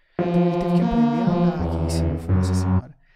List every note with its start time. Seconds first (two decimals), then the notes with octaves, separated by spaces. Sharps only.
0.19 F3
0.82 A#3
1.27 F3
1.59 E2
2.29 F#2